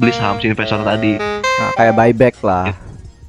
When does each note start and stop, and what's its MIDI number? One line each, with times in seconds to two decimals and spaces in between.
0.02 0.40 58
0.60 1.14 45
1.19 1.38 56
1.43 1.72 72
1.76 2.07 55